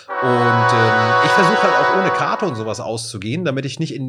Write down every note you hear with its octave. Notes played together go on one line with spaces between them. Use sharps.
C4 D#4 E4 F#4 B4 C#5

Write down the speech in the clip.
Und ähm, ich versuche halt auch ohne Karte und sowas auszugehen, damit ich nicht in